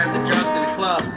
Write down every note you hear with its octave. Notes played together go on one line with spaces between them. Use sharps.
G#3 B3
D#4